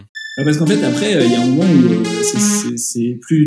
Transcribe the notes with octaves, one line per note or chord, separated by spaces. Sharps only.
A6
D4
F4
F3
G#4
G#3